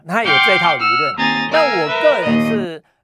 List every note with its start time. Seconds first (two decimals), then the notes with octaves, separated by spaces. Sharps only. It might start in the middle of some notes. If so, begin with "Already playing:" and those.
0.25 F#5 G5 C6 D6 F6 G6
0.80 F#5 E6 F6
1.18 D#2 C4 G#5 A#5 D#6 A6
1.50 A#4 F5 G#5 E6
1.88 A#4 B4 E5
2.22 D#2 A#2 D#5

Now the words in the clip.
他有这套理论。那我个人是